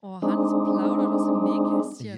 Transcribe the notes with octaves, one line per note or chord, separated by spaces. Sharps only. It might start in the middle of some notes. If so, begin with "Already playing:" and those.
G#3 C4 D4 D#4